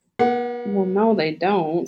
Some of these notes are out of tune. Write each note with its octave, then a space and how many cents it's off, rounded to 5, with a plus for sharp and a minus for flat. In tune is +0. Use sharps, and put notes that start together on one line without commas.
B3 -45 F#5 +5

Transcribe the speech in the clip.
Well, no, they don't.